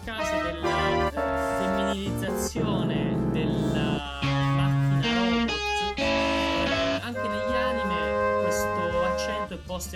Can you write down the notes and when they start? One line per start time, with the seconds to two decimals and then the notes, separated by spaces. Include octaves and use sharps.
0.18 D#4 D#5 E5
0.62 D#2 F4 G4 D5 B5
1.17 C#4 A#4 C#5 E5 F5 A5
2.06 A#2 D4
2.28 G3 A#3 F#4 G#4 C5
2.56 C3 D#3 E3 F#3 G#3 A3
4.23 C#3
5.04 A#3
5.49 G#4
5.98 C#4 E4
6.68 C#4 E5
7.14 G#3 C5